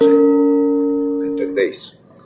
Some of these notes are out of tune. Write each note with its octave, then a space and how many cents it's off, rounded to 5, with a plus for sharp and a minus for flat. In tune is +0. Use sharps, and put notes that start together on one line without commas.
C#4 +40 A#4 -30